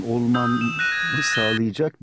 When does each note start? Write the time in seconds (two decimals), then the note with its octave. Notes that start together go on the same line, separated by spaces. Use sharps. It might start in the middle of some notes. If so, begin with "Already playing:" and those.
0.34 D#6 E6 G6
0.61 E7
0.79 F#6 A#6 D#7
0.92 G#6
1.31 F#6 A6 G7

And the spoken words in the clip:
olmamı sağlayacak